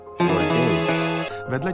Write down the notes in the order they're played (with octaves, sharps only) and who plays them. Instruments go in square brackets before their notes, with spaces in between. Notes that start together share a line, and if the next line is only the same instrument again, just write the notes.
[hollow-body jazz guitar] F3 [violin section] G#4 C#5 E5 A5
[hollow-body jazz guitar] E3
D#3
E3
E3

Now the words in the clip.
or days. Vedle